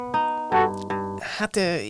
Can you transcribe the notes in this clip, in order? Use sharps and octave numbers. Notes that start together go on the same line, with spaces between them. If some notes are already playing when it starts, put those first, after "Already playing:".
Already playing: B3
D#4
G2 F#4 A4
G2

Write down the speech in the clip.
hát